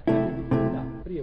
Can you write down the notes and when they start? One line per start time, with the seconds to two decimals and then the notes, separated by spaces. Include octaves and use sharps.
0.07 C3 A3 E4
0.51 C3 A3 E4